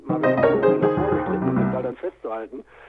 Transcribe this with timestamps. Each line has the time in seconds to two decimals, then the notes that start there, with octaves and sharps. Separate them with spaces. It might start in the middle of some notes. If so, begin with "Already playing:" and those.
0.09 D#3
0.23 C3 C5 D#5
0.37 C#2 D#5
0.43 A#4 C#5
0.53 G#3
0.63 G#4 C5
0.68 D#3
0.82 D#3 G#4 C5
0.97 D#2
1.12 D#2
1.26 F#3
1.42 C3
1.56 C2